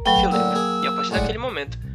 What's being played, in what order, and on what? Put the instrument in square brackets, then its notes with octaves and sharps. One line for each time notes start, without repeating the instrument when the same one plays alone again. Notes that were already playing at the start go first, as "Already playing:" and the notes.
[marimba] F#3 G5 [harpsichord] A3 B4 [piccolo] G7
[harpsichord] A2 D3 A#3 [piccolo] E6
[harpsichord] A#3 G#4
[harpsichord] A2 G#3 D5 [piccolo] F#5